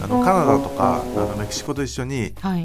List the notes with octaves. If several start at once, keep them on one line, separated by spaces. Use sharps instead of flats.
B3
C#3
B2
G#2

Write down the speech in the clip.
あのカナダとかあのメキシコと一緒にはい。